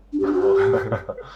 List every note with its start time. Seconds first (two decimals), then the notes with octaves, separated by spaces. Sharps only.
0.13 D4
0.20 G4
0.27 D4
0.34 F#4
0.41 G4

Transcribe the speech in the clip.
然后